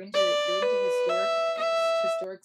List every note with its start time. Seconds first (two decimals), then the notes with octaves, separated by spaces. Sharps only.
0.14 D5
0.62 B4
1.09 E5
1.58 E5